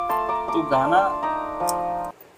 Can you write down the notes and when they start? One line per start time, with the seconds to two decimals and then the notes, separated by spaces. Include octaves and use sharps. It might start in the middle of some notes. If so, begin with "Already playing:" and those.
Already playing: F4 D6
0.09 A3 A5 C6
0.29 A#5 D6
0.48 A3 A#5 D6
0.73 A5 C6
0.85 D4
0.97 A5 C6
1.23 D#4 A#5 D6
1.60 F3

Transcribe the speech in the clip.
तो गाना